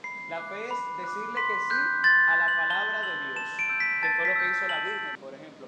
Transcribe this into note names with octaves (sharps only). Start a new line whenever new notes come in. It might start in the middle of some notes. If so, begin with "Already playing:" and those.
B5 C7
D6 F#6
B5
D6 F#6
C6 B6
F#6 G6
C6 A6
F#6
F#7
A5 G7
E6 G6 F#7
A5 E7
D7
E6 G6
B6
A5 A6
B6
E6 G6
A5 F#7